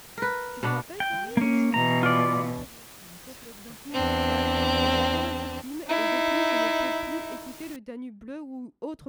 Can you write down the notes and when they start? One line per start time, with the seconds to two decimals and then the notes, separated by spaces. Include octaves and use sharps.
0.18 A#4 B4
0.63 B2 B3 D4
1.00 G5
1.37 A#3 C#4
1.74 B2 E3 A#5
2.03 F4 D5
3.93 E2 C4 D4
5.87 D#4 E4